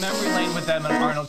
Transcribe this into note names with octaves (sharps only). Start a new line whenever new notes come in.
A#3 C#4
B3 D#4
B3 D#4